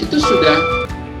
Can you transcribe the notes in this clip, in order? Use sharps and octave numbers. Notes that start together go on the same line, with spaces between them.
B4 C#6 D6 E6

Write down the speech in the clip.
itu sudah